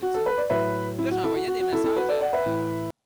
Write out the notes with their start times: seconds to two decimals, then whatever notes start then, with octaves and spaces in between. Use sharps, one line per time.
0.02 F#4
0.14 A4
0.26 B4
0.38 D5
0.50 A2 F#3 B4 E5
0.98 E4
1.11 F#4
1.23 E4 A4
1.36 F#4
1.47 F#4
1.60 F#4
1.72 E4 A4
1.84 E4 A4
1.96 F#4 B4
2.09 A4 D5
2.21 D5 F#5
2.33 B4 E5
2.46 A2 E3